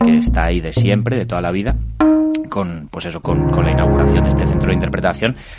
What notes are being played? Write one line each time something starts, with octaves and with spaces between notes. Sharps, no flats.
A#3
A#1
A#2
A1
D#4
C#2 G#2 C3 D#3 G#3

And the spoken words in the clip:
que está ahí de siempre, de toda la vida, con pues eso, con, con la inauguración de este centro de interpretación,